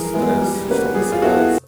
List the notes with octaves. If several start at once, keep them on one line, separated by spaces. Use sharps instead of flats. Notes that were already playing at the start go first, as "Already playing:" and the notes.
Already playing: E3 G#4 A#4
G#3 B3 E4
G3
A#3 C#4 F#4 B4
G3 G#4
F4
B3 E4 F#4 A4